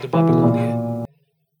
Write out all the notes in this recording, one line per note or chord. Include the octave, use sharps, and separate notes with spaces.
E3
B2
A#2